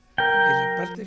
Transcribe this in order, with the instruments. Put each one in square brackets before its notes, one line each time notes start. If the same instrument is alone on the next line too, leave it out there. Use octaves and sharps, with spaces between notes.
[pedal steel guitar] A#4 G5